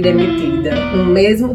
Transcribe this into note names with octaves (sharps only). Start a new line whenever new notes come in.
A#2
E4 F4
B3 D5